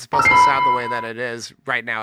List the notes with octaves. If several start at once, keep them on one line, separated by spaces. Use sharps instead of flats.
A#5
E6
C7
B5